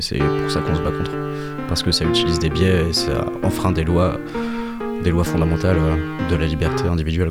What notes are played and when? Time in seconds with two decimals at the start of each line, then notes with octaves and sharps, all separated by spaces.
0.20 D3 G4
0.66 D3
1.13 D3
1.58 C4
2.04 A#2 F4
2.51 A#2 G4
2.97 C4 F4
3.42 A#2 D#4
3.88 D#3 D4
4.34 A#3 A#4
4.80 A#3 G#4
5.26 D#3
5.73 D#3
6.19 C4
6.65 C3 G4
6.73 G#4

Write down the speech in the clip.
C'est pour ça qu'on se bat contre parce que ça utilise des biais et ça enfreint des lois, des lois fondamentales euh, de la liberté individuelle.